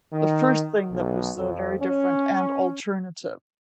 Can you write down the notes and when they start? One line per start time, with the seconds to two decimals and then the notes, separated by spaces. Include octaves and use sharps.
0.12 D#3
0.91 B1
1.38 F2
1.82 C#4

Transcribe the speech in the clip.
the first thing that was uh, very different and alternative.